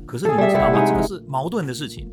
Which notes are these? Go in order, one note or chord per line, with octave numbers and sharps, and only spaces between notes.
G#4 A4
G3 E5
C3 E4 E5 F#5
G#3 D#4 F#5